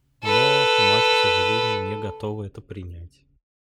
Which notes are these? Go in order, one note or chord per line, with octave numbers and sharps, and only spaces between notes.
A4 B4